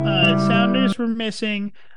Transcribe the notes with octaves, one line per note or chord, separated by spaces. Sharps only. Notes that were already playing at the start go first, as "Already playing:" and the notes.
Already playing: C#2 E4
G3
G3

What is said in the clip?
Uh, Sounders were missing